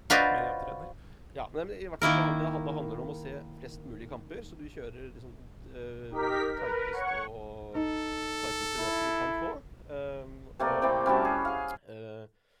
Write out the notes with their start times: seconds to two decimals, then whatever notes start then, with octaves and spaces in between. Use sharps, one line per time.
0.10 F4 F#4 B4 C5 D5 D#5
2.02 D#3 A#3 E4 A#4
6.10 D#4 G4 A#4 B6
6.54 A#4 B4
6.93 C#5 F#5 C#6
7.75 D#4 A4
8.79 E4
10.59 C3 A3 A#3 D5
10.82 C4 E4 D5 G5
11.06 G3 C#4 F#4 A5
11.25 G#4
11.45 G#4 F5